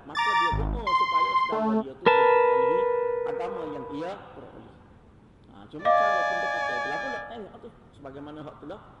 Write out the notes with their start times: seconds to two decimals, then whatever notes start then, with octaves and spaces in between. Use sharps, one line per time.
0.15 A#5 D6 A6
0.52 G#1
0.87 C6
1.52 A3
2.06 A#4 B4 A5
5.85 D5 D#5 F5 G#5 D6